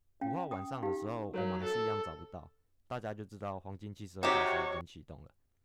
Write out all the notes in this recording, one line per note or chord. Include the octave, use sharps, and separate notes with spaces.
C#4 F5 G5
G5 D#6
D#4 G4 F5
F#3 A#4 C#5 F5
A4
C3 C4 D#4 F#4 G4 C#5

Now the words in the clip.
五号晚上的时候，我们还是一样找不到，大家就知道黄金七十二小时已经启动了。